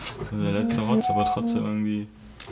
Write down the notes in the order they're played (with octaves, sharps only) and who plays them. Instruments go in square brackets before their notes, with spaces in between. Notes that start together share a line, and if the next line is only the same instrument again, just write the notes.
[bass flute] E3
A#3
A3
F#5
A#3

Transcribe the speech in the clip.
das ist der letzte Rotz, aber trotzdem irgendwie